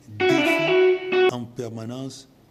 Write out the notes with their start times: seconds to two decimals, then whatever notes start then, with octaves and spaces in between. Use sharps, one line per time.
0.21 F#4
0.29 E4
0.38 D4
0.46 E4
0.67 F#4
1.13 F#4